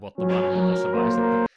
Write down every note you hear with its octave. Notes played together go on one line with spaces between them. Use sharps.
F#3 C#4
F#3 A#4
A#3 C5